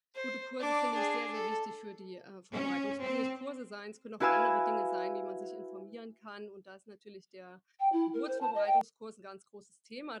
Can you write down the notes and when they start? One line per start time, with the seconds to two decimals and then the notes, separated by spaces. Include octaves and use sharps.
0.15 C5
0.59 D4 D6
0.93 D4 G#4
1.32 A4
2.53 C#4
3.03 C4
4.20 E4 F#4 B4 F5 G#5 E6
7.80 G5
7.93 E4
8.14 A#4
8.28 C5
8.41 A5
8.55 D#5
8.67 G5